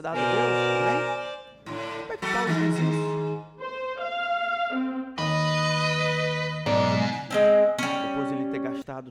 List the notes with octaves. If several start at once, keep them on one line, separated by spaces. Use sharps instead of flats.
B2 A#4 C5 D5 G#5
A2 D3
F#3 F#4 A4
G#2 E3 D#4
G#2 D#3
C5
F5
C4
D#2 B4 D#5
B1 G#2 D5
G#3 A#3 C4
G3 C#4